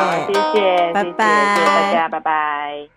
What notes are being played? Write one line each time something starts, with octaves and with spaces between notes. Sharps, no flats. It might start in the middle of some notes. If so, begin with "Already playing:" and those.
Already playing: C3 D4 F4
B3
B3 C4 D#4
B3
G#3
B2
B2
B2
C4
D#3 D4